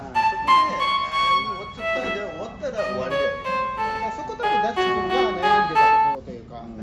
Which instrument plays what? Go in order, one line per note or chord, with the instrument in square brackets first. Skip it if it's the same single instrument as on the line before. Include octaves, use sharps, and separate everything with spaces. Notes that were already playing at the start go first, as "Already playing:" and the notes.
[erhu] A5
C6
C#6
C#6
E5
D#5
C#5
C5
A4
G#4
F#4
F#4
G#4
A4